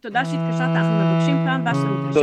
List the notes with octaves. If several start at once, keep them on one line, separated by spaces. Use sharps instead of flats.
E3
C#3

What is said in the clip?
תודה שהתקשרת, אנחנו מבקשים פעם הבאה שאתה מתקשר.